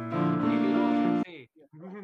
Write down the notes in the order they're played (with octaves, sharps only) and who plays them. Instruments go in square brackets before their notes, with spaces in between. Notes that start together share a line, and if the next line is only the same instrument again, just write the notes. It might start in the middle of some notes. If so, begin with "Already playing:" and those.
Already playing: [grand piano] A#2 E4
[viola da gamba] D3 F3 [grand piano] E4
[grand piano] A3 [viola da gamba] A#3 D4
[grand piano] F4
F3